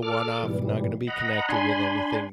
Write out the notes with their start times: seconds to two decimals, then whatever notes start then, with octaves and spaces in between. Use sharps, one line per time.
0.02 A4 D6 F6
0.43 G#2 B2 E3 G3
1.07 D#5 F#5 A#5 B5
1.49 D4 G#5 B5 C6